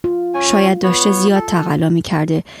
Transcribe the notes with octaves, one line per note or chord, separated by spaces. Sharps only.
F4
C#4 G#5
B3 C#5
A4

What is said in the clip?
شاید داشته زیاد تقلا می کرده